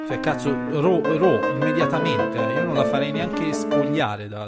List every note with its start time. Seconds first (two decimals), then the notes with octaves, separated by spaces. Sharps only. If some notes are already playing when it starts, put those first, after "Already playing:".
Already playing: D#4
0.10 C4
0.28 B2
0.47 B3
0.66 D3
0.85 A3
1.04 C#4 C5
1.23 A#3 C5
1.43 D#4 C5
1.62 B3 C5
1.80 C#3 C#5
1.93 B4
2.00 A3
2.06 B4
2.19 E4 C5
2.38 C4 C5
2.56 A#2 C5
2.75 A3 D5
2.95 C#4
3.14 G#3
3.33 D4
3.53 A3
3.71 D3 D5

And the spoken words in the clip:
Cioè, cazzo, Raw, immediatamente. eh. Io non la farei neanche spogliare da...